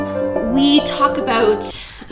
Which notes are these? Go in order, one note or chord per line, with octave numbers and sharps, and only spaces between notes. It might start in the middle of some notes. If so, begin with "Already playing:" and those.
Already playing: G2 D5
C5
G2
D5
F3
F5
F3 D5
C5
G2
G4
G2
A4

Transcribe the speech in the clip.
we talk about